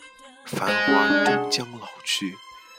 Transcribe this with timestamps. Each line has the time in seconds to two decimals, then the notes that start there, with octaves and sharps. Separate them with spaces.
0.68 G#3 C5
0.88 C#4 G4 G#4
1.10 D4
1.25 G#4 F#5 A5